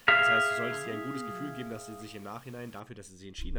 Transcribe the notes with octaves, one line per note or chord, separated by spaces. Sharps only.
G#4 E5 F5